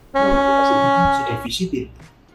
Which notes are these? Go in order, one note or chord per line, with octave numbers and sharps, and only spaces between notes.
C#4